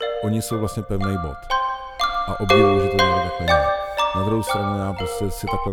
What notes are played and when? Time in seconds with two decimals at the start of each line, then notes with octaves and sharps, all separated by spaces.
0.01 A#4 D5 F5
0.51 C5 F5 D6
1.01 F5 D6 F6
1.50 C5 G5 C6 G6
2.00 F5 D6 F6
2.49 G4 C5 F5 D6
2.99 C5 F5 C6 G6
3.48 D5 G5 D6 G6
3.97 D5 A#5 D6
4.47 C5 G5 D6 F6
4.97 A#4 F5 A#5
5.47 A#4 G5 C6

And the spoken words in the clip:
oni jsou vlastně pevný bod. A obdivuju, že to někdo takhle dělá. Na druhou stranu já prostě si takhle